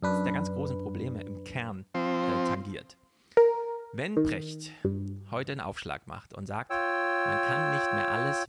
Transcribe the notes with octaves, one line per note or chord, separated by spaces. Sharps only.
F#2 D4 B4
F3 C4
A#4
D#3
G2
F4 C#5 G5 E6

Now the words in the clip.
der ganz großen Probleme im Kern äh, tangiert. Wenn Brecht heute einen Aufschlag macht und sagt, man kann nicht mehr alles,